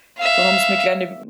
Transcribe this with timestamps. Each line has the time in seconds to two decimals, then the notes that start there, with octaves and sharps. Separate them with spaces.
0.18 E5 F5